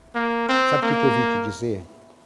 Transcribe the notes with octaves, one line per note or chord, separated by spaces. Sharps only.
A#3
C4
A#3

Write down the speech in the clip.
Sabe o que, que eu vim te dizer?